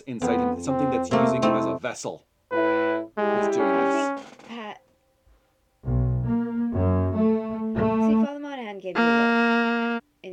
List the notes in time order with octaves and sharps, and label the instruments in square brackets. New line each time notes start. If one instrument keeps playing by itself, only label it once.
[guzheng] F2 [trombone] B3
[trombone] C4
[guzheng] C3 A3 [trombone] A#3
[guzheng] A3 C4 D#4 [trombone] E4
[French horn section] A2 E4 [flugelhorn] B4
[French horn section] G3 E4 G4 [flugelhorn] G#3
[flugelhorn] C#4
[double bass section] B1
A#3
F#2
A3
A3
[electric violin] A#3